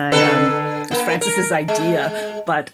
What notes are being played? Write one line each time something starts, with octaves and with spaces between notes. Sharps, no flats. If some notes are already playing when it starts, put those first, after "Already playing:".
D3 A4 B4
A#3
A#4
G#3